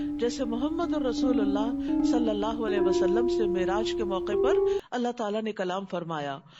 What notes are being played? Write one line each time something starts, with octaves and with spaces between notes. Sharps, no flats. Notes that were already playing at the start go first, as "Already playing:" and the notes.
Already playing: D4
D4
D4
D4
C#4
D#4
D4
F#4
F4
G4
G#4